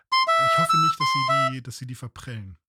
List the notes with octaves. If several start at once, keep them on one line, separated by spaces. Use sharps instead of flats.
C6
E5
E6
C6
E5